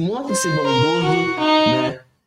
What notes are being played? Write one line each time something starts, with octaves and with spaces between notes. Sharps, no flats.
C5
A#4
F#4
D#4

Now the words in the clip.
mostra ser bondoso, né?